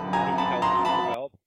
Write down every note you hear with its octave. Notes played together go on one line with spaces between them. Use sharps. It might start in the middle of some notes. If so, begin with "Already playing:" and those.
Already playing: F#2 D3 A5 B5
G#5 A#5
A5 B5
A#5 C6
A5 B5